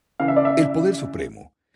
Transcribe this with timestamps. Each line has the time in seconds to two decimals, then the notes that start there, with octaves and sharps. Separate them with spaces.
0.20 C#3 E3 F5
0.28 E5
0.36 D5
0.45 E5